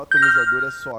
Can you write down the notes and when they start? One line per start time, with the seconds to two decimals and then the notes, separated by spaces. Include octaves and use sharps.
0.11 G6
0.17 A#6
0.22 F6